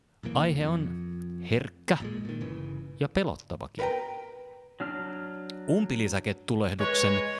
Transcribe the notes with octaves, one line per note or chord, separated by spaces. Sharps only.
B1 E2 E3 A#3
F2
A1 A#2 G#3
A#2 D#3
G1 C#3 E3
A#4 B4 F#5 G5 A#5
F#3 D4 F6
G#3 B4 C#5